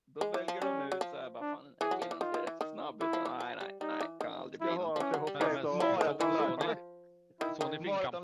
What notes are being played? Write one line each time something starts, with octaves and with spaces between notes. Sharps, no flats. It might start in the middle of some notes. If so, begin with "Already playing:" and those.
G#3
E3
F3
G3 C#4
F#3
F3
D4
E3 G#4
F#3
F3
E3
D#3 F4
D#3
E3
D#3
E3 E4
F3
E3
F3
G3
G3 D#4
E3
D#3
E4
F3
E3 C#4
F#3
G3
E3 D#4
F3 E4
D#3
E3 E4
F3
D#3 E4
D#3